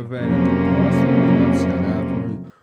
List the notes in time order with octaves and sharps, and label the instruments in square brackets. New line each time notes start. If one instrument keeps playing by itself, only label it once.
[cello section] F2 C3 F#3 A#3 C#4